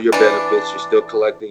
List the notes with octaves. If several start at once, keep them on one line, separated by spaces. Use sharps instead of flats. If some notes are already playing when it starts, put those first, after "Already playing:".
E3 D4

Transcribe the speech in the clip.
your benefits. You're still collecting